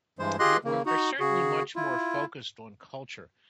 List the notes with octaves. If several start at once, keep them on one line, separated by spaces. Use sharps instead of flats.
G2 E3 G#3 C5
F4 G4 G#4 D#5 C6 F#6
C#3 A#3
D#4 F#4
C#3 F#4 G#4
E4 F4